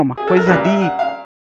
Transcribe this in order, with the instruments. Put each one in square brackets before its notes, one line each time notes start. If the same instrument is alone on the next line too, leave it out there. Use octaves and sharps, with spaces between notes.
[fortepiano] G#4
A4
A#4
G3 B4
A#2
E5
F#5
F5